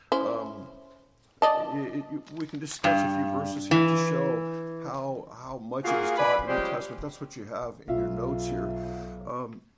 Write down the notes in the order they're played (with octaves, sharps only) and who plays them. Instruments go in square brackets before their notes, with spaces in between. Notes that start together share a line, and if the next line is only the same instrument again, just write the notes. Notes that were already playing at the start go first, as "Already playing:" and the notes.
[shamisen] C#4 E4 C5
D5 D#5 A5
[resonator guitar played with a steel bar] G2
E3
[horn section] A#3 F4 F#4 G#4
B4 D5 G#5 B5
F3 G3 G#3 C#4 G4 C5
[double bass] B1 [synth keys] F4 E5 F5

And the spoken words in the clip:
Um, it, it, we can just sketch a few verses here to show how how much it is taught in the New Testament. That's what you have in your notes here. Um,